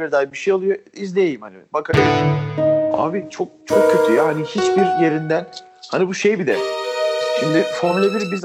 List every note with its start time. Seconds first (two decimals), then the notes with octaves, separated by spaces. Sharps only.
1.94 A2 D3 B3
2.58 D#4
3.70 D#4 A#4 B4
4.58 F#4
4.78 F#5
6.52 G4 A#4 D#5
6.84 B4
7.84 E6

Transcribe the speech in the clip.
1 dair bir şey alıyor. izleyeyim hani bakayım. Abi çok çok kötü ya. Hani hiçbir yerinden hani bu şey bir de şimdi Formula 1 biz